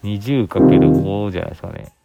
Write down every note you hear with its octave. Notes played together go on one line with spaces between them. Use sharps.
C3 D#3 G3 C4 F4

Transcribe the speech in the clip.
20×5 じゃないですかね。